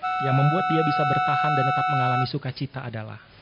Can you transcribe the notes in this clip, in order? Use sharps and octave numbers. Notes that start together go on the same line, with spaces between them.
F#5 E6